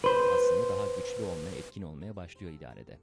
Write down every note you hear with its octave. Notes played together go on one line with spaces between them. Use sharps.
B4 C5